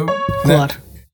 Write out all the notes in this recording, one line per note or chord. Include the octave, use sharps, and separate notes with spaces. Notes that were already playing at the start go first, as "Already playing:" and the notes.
C#5